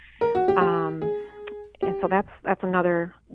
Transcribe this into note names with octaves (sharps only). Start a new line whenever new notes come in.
A#4
F#4
G4
G4
G#4
G4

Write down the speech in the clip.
Um, and so that's that's another